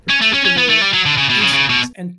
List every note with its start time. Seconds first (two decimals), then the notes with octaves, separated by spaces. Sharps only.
0.10 C#4
0.22 A3
0.34 C#4
0.45 C#4
0.58 B3
0.70 A3
0.82 G3
0.93 F#3
1.06 D3
1.18 C#3
1.30 B2
1.41 C#3
1.54 C#3
1.69 B2